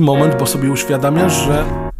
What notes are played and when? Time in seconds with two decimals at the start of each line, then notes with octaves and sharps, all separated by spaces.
0.13 F#3 A#3 F4 A#4 C#5
1.15 F#2 D#3 F#3 A#3 F4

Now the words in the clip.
moment, bo sobie uświadamiasz, że